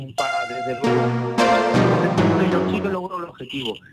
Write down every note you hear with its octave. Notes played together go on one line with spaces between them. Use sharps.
F5
B2 A#3
A3 A#3 F4 C5 D5
B2 D#3 F3 G3
G#2 E3 F#3
F#2